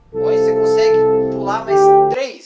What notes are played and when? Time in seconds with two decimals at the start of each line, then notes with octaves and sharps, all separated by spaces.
0.14 C2 C3 F3 A4
0.53 A4
0.91 C2 C3 F3
1.67 D2 D3 F3 G4